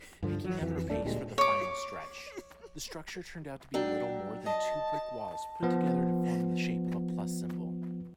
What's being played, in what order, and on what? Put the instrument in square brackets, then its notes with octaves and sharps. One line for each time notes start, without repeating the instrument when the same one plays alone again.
[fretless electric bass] G2 D3 F3
F#3
F2 E3
D#1 A3 D4
D2 A#2 G3 G#3
[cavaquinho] C#5 D6
[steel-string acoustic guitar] F#3 D4 G5
[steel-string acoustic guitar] D#5 [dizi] A5
[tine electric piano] F3 B3